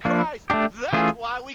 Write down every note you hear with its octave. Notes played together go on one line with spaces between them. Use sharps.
F3 A#3 D4
A3 D4 G4
E3 A3 C#4 F4 G#4